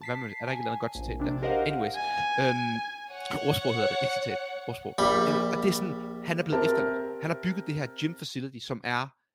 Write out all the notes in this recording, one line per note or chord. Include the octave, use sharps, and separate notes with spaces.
A5 B6 C7
G#5
A#1
C3 D4
G4 A#4 C5 D#5 F5 F#5
G#5
C#5 F#5
A#1 G3 B5
C4 G4 A#4 E5 A5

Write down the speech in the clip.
Hvad man, er der ikke et eller andet godt citat der? Anyways. Um, ordsprog hedder det, ikke citat. Ordsprog. Anyway, og det er sådan, han er blevet efterladt. Han har bygget det her gym facility, som er